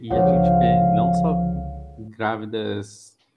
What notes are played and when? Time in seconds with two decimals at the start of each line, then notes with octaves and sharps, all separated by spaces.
0.10 C#2 D3 F3 G#4 C#5 F5 F#5